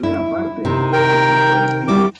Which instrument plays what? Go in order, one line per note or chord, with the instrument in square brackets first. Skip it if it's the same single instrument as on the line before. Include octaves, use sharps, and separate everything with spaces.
[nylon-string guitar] E4
C3 D#3
[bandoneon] A#4 G5
[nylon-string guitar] G3 E4 F#4 [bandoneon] D6